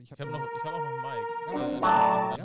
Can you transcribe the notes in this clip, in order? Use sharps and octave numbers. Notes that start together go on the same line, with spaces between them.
A#4
A#5
C4 D4 F#4
A2 F#3 A4 D5 A5 A#5